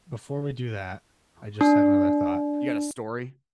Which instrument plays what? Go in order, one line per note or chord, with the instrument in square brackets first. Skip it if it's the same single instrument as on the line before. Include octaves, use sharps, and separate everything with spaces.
[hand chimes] D4